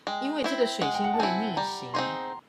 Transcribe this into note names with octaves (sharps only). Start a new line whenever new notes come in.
G#3 G5
C4 E4
G#3 F#5
G5
F#5
A5
C4 E4 G#5
G3 A#5
C4 D#4 G#4 C6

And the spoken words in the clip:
因为这个水星会逆行，